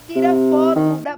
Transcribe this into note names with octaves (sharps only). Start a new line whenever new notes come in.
C3
D#3